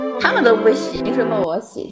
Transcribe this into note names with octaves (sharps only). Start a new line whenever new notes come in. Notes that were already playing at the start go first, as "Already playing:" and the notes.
Already playing: C4 A4 D5
D3 G3 E4 C5
E3 C4 G4